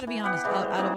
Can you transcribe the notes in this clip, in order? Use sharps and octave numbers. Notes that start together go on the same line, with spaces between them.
E3
B3 G4 F#5
E3 G3 G#3 B3
C5
E3 A#3 C4 D#4